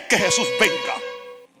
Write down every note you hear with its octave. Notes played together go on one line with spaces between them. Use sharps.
B4 C#5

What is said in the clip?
que Jesús venga,